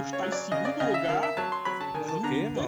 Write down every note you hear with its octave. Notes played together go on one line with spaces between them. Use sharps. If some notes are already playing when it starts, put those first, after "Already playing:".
Already playing: C#3
C#5
F#3
D5
C#3 D#5
D5
C#3 D#5
E5
D#3 F5
E5
F#3 A5
C6
F#3 B5
A5
D#3 G#5
A5
D3 A#5